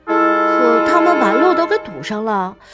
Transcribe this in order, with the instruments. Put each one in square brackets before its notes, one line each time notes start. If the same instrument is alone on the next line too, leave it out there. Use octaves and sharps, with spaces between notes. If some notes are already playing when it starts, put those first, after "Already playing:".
[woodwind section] G#3 E4 F4 A4